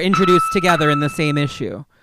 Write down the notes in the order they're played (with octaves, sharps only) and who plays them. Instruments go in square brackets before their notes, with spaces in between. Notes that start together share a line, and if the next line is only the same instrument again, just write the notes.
[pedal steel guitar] E6
E6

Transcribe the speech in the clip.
introduced together in the same issue.